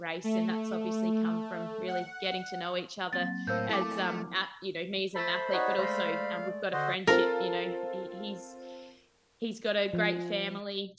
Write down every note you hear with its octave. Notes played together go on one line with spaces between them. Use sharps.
A3
F#5
F#3 A#3 C4 A6
A2 A#4 C5 F5 E6 G6
A3 E4 D6
A4 C5 E5 B5
D#4 F#4 C#5 D5
G#3 A3 F5
D3 F#4 C5 D#5
C4 F4 A4 A#4
F3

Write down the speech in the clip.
race, and that's obviously come from really getting to know each other as um, at, you know me as an athlete, but also um, we've got a friendship. You know, he's he's got a great family,